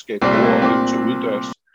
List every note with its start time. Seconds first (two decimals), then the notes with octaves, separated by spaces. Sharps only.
0.22 C2 A#2 G3 C4
0.33 A3
0.42 A#3
0.62 A#2 C4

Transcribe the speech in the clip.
skabe gode oplevelser udendørs,